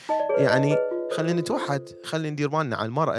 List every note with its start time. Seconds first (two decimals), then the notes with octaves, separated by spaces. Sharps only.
0.09 D#4 D#5
0.20 D5
0.29 G#4 B4 C#5
0.40 D5
0.50 D#4 D#5
0.70 G#4 B4 D#5
0.91 F4
1.11 A4 C5
1.31 F4
1.52 A4 C5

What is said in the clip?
يعني خلينا نتوحد. خلينا ندير بالنا على المرأة.